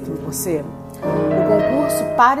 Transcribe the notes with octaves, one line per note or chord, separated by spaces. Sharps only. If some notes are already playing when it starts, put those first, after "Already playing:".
Already playing: F2 C#3 F#3 A3
F#2 D#3 G#3 D5
E5
D#5